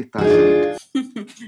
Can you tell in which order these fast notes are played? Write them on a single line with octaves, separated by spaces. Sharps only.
F#4 G#4 D#4 D4 F4